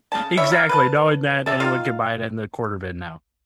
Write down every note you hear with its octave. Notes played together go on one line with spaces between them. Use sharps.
C#3 A5
E4 C#5 E5
F5 A#5
B4 A5
C3 E5 A5
D#3 F4 F5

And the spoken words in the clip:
Exactly. Knowing that anyone can buy it in the quarter bin now